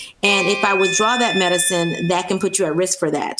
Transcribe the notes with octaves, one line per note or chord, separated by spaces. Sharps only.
G4 C5 D#7
A6